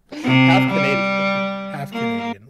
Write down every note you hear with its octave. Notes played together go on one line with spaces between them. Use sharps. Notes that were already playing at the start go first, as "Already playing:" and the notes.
C3
G3
A#3